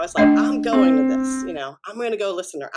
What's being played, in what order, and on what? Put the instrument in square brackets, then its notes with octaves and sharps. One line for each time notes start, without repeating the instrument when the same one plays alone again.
[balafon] A3 D4 D#5
[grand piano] C4